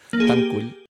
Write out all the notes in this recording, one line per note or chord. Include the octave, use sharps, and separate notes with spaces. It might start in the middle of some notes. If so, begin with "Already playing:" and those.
A#3
G#4
G4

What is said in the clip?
Tan cool.